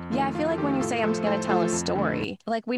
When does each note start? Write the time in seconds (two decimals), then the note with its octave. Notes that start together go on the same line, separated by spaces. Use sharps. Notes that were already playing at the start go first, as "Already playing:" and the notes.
Already playing: F2
0.12 D#3 A3 F4
0.35 F2 F4
0.51 A4
0.58 D#3 A3 G4
0.80 A2 F4 A4
1.03 F3 A3 A4 C5
1.26 A2 A4 C5
1.49 F3 A3 F4 A4
1.73 F2
1.95 D3 A3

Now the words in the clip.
yeah i feel like when you say i'm just gonna tell a story like we